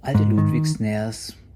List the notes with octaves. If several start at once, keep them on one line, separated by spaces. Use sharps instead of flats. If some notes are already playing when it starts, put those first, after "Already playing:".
G#2
D#3